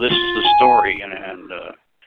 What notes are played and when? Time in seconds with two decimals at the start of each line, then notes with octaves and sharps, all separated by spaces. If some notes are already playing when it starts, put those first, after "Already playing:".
0.11 F4
0.45 G#5